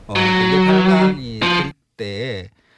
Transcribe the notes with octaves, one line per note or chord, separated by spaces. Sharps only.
F#3
F3